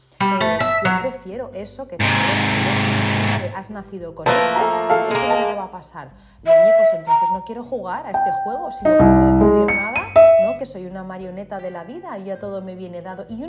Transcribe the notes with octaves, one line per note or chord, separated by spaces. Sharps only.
G3
A3
E5
F#3
G#2 C3
F3 A3 A#3 B4 A5
A4 F5 A#5
A4 F5
G#3 A#3
D#5 A5
E5
A#5
G5
D#4
C2
G#3
C#7
D#7
E5